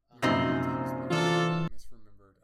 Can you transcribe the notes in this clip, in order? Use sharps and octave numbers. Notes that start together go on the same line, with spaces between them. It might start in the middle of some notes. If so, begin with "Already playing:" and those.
A#1 F#2 C3 C4 D#4 A#6
E3 D4 F4 A4